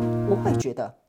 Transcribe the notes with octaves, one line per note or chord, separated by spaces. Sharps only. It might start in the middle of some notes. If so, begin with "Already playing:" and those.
Already playing: A#2 A#3 D#4
A#2